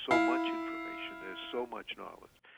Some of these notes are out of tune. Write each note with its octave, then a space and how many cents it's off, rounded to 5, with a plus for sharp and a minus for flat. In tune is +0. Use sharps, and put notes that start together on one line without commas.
E4 +0 F5 +0